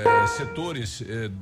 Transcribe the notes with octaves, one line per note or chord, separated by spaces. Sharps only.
A#4